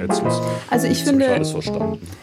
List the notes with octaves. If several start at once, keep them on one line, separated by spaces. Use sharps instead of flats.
F#3 A3 E4 F4 G4 G#4
A#2 E3 C5 D#5 B5
E3 C#4 A6
D#3
C2 G#3
D#3 A3 G#4